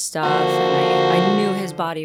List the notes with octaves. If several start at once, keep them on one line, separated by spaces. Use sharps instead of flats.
D3 F3 A#3 F#4 C5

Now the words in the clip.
stuff, and I, I knew his body